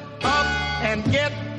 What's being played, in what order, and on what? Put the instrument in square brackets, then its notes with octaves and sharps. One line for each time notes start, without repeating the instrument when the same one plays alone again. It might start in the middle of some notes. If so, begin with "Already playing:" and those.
[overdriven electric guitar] G#4 [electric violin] F#5